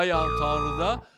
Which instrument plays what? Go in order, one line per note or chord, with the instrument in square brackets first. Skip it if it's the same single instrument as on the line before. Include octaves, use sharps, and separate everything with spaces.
[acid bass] A#1 [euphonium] A4 [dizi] D6 [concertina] D#6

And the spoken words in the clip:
ayağın Tanrı'da,